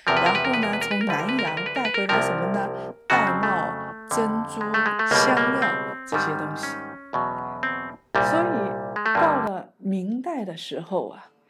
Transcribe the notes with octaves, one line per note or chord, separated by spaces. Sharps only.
E2 C3 F3 A#4
B4
A#4
B4
A#4
B4
A#4
B4
A#4
B4
A#4
D2 D3 G3 B4
A#4
B4
A#4
B4
A#4
B4
A#4
B4
A#4
C2 C3 F3 A#4
F2 C#3 F#3 F#4
C4
A3
F2 D3 G3
G#3
A3
G#3
A3
C#2 B2 G3 A#3
A#3
C4
G#2 D#3 G3
C#4
E2 B2 F#3
C4
C2 A#2 G3
G#3
A3
G2 D3 G3 A#3